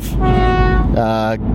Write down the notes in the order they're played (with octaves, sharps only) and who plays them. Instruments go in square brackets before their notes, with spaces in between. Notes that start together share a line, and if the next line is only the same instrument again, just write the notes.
[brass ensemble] F#4